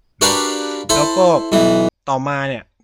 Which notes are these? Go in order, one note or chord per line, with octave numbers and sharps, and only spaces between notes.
D4 F#4 G4 A#4 B4 F5
E4 A4 C5
B1 E3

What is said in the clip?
เนาะแล้วก็ต่อมาเนี่ย